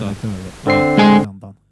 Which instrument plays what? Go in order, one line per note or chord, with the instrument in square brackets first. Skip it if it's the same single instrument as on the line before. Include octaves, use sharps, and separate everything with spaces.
[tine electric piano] D3 C4 C7
[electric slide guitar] G#3 G#4 G#5